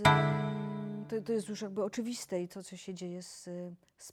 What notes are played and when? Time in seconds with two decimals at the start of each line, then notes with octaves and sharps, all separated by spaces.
0.05 D3 D4 E4 G5